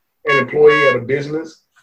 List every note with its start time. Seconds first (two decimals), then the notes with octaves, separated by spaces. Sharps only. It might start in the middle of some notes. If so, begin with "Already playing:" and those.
0.28 C#5
0.68 C#5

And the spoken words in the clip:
an employee at a business.